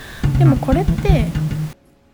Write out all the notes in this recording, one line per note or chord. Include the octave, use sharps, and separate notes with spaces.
D3
C#3
B2
D3
D#3
E3
D#3
D#3
E3
D#3
D#3